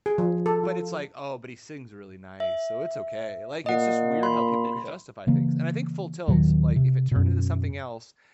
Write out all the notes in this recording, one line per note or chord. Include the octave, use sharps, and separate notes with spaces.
G#4
F3
A4
F4
E5
A#2 D#5 F#5
B5 C6
C#3 E3 A#3
D#2 A#2 D#3 F#3
C3
F#2 B2